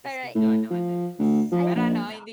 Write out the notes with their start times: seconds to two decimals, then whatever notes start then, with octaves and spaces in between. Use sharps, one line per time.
0.35 A2
0.71 F3
1.19 D2
1.52 F3
1.75 A#1